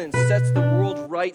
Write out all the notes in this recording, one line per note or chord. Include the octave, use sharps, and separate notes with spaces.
B2 B4
D4